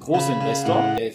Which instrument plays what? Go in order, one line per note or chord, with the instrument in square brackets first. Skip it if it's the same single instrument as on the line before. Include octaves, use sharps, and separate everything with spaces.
[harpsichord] C#3 [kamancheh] B5
[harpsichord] C#3
[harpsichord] A2 [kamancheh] F#5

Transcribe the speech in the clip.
Großinvestor, der